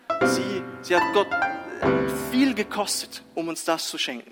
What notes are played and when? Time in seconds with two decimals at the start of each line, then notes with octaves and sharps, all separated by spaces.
0.10 E5
0.21 B2 G3 C4 F5
0.97 A5
1.01 B5
1.31 F5
1.42 G5
1.82 D2 C3 G3 B3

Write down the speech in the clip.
Sie, sie hat Gott äh, viel gekostet, um uns das zu schenken.